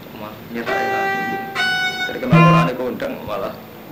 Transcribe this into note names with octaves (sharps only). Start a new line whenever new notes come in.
G4
F#5
E3 F4